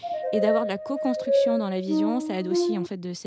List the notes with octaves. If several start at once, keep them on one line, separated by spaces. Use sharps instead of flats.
F5
D#5
C5
D#5
D#5
C5
C#5
D#4
F4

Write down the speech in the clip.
et d'avoir de la co-construction dans la vision, ça aide aussi en fait